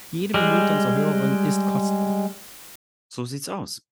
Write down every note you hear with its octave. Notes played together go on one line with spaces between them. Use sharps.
G3 G#3